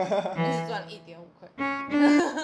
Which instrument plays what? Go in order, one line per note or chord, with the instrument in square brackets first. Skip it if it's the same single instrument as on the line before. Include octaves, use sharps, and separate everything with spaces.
[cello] E3
C#4
D4